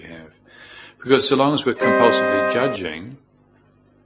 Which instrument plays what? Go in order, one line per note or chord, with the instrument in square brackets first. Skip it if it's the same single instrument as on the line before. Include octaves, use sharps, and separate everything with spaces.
[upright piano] G3 C4 B6 [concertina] C5 [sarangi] D#5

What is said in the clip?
have. Because so long as we're compulsively judging,